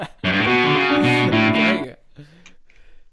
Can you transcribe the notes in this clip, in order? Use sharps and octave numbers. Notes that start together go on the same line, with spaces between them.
F#2
G2
A2
B2 F#4
D3
C#3
D4
B2
A2 E4
A2